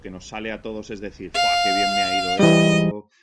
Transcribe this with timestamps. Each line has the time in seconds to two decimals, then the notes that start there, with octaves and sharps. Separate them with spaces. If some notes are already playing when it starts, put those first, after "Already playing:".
1.34 F5
2.39 E3 G3 D#5